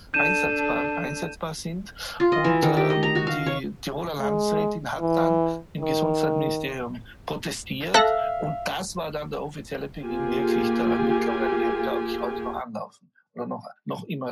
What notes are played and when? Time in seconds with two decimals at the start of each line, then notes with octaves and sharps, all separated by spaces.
0.14 D4 A4 G6 D#7 E7
2.20 F4
2.32 D#5
2.44 E3
2.62 D#3
2.77 G4
2.90 D#5
3.03 A#5
3.15 F#4
3.27 F5
3.46 C#5
4.20 G#3
5.00 E3
5.81 D#3
7.94 A4 E5 F5 F#6 A#6
10.02 A#3 F4 G4 G#4 G#5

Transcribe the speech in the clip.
einsetzbar, einsetzbar sind. Und ähm, die Tiroler Landesrätin hat dann im Gesundheitsministerium protestiert und das war dann der offizielle Beginn wirklich der Ermittlungen, die, glaube ich, heute noch anlaufen oder noch, noch immer